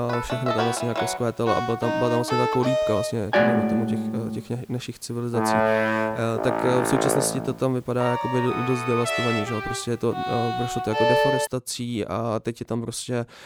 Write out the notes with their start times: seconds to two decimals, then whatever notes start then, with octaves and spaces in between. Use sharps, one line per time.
0.09 A4 B4
0.30 A3 D4
0.46 A4 D#5 E5
0.58 A#3 B3 F#4 G4
0.77 E3 F3
0.96 E3 F#3 F#5
1.46 F#4
1.81 D#4
2.28 A4
2.63 D#5
3.33 A2 G#3 F#4 D5 G#5
5.34 A2
6.35 A1
7.98 C#5 D5 A#5
8.47 B3 E4 F#4 A4 D#6
9.05 F#4 A4 D5 E5
9.46 G4
10.12 F#4
10.90 A4 D5